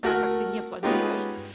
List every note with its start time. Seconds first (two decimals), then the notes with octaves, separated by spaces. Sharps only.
0.03 A3 F#4 A#4
0.83 G#3 B3 C#4 D#4 F4 G4